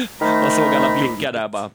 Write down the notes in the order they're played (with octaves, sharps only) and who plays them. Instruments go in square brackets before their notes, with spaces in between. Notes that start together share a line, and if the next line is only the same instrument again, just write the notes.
[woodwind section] D#3 A3 C5 A#5 B5